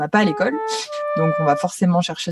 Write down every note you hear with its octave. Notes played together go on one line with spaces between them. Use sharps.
G#4
A4
D5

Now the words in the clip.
a pas à l'école Donc on va forcément chercher